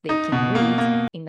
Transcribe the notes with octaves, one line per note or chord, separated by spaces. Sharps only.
D#4
B2
A#3
A#3